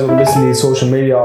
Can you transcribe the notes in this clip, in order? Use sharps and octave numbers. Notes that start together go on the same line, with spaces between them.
E4
E5
G#5
A4